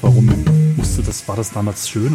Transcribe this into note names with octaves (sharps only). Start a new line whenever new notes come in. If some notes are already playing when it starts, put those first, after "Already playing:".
B2
D2 D#4
D#3
G1 F2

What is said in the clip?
Warum musste das, war das damals schön?